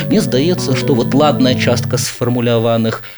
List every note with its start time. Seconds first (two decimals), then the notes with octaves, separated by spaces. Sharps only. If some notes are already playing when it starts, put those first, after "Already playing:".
Already playing: D3 G3 C#5
0.13 A#3
0.36 B2
0.58 B2
0.71 C5
0.81 A3 B4
1.05 E3
1.27 A3
1.51 G#2
1.74 C#3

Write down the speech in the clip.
мне здаецца што вот ладная частка сфармуляваных